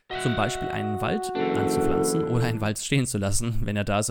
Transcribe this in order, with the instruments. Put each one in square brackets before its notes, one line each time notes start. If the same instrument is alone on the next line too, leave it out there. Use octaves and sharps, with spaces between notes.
[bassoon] F#4 [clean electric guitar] D#5 E5 F#5
[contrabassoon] F#1 [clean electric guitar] E3 D4 [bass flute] A4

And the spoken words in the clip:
zum Beispiel einen Wald anzupflanzen oder einen Wald stehen zu lassen, wenn er da ist,